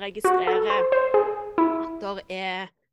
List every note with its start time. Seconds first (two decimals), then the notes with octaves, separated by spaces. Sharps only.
0.24 F#4
0.47 A4
0.70 C5
0.92 C5
1.14 G#4
1.58 E4